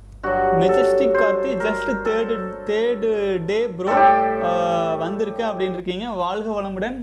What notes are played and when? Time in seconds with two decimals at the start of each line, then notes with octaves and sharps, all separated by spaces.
0.23 G2 F#3 F#4
0.69 A4
1.14 C5
1.60 A#4
2.05 A4
3.87 A2 G3 A4
3.97 G4
4.07 A4